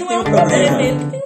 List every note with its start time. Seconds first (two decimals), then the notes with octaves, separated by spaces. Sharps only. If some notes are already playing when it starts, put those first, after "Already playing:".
0.25 D3 G#3
0.37 F3
0.49 D3 B3
0.67 C#3
0.82 D3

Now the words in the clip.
não tem é um problema. Ele que tem